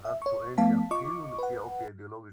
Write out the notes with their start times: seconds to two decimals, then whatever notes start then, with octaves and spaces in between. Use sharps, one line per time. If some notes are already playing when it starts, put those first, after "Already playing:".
0.05 E5
0.22 C#5 C#6
0.58 F3 A3 B3 F5 A5 B6
0.91 F4 D#5 C#6 D6
1.39 B4 F#5